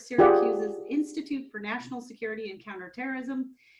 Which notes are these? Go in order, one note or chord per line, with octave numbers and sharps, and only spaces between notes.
F4 G4 G#4 D5 F#5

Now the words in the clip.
Syracuse's Institute for National Security and Counterterrorism